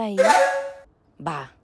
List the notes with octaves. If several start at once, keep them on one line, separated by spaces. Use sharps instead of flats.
C5
E5
A5
F#5
C#5